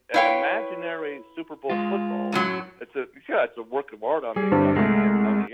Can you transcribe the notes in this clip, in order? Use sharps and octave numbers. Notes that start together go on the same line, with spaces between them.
E4 B4 C#5 F5 G5
G#3 F4
F#2 A2 F#3
G3 G#4
G2 D3 C4
C2 G#3 A3